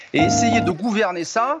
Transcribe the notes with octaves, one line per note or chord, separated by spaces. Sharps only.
G#2 D#3 A#3 C#4 F5
F5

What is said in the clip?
Et essayer de gouverner ça...